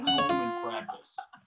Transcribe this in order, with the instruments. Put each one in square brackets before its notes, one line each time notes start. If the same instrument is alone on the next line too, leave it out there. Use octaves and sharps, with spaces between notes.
[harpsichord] F#5
C#5
F4